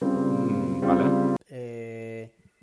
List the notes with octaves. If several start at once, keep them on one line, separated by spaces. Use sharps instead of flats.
C#3 G3 C4 F4
C#3 G3 C4 F4